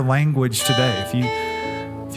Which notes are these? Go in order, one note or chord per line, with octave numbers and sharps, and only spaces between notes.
D5 G5
A4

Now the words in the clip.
language today, if you if